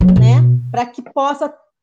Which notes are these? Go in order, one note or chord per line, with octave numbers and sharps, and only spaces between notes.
F#3
A#3
B2